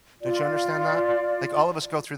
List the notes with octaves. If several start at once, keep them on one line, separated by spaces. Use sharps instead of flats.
F4 D5